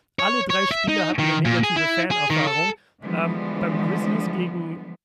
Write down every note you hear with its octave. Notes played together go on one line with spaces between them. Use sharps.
C#5
C#5
E5
D#4
D#3
A#2
G#4
E4
G#4
D#3
A4
D3 E3 F3 G3 G#3 B3